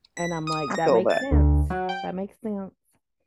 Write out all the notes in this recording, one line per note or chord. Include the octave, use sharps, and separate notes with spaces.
B6
D#6
A#6
A6
D2
F#3
G5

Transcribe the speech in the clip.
And I'm like, that makes that. sense. That makes sense.